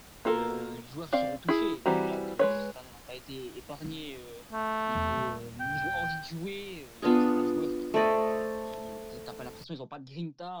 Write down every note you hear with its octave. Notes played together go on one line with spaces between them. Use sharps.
A#3 F4 A4 A#4
C4 D5 F5
E4 G#4
E3 G3 C4 F#4 A#5
G#3 B4 C#5
C#4
A3
E2
D#1
G5
B3 D4 F4 G#4
A3 C5 D5 D#5